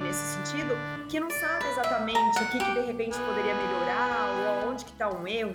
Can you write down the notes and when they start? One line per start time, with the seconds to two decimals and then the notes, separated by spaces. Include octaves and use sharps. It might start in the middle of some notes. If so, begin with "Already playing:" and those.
0.01 D3 D4
1.30 D5
1.61 B4
1.83 E5
2.15 A#5
2.36 F#5
2.60 G4
3.11 B3 G#5